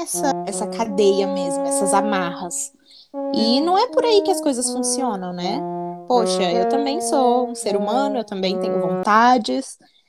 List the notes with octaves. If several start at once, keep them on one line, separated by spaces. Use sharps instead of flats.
F3
F#3
C#4
C#4
D#4
B3
F3
F#3
A#3
A#3
G#3
F#3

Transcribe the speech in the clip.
essa, essa cadeia mesmo, essas amarras. E Uhum. não é por aí que as coisas funcionam, né? Poxa, eu também sou um ser humano, eu também tenho vontades,